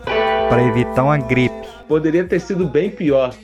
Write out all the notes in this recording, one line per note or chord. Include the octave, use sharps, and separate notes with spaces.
A3 G4 B4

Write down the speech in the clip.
para evitar uma gripe. Poderia ter sido bem pior.